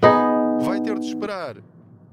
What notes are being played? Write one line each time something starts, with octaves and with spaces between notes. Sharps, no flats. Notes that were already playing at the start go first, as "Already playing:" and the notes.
B3 D#4 G#4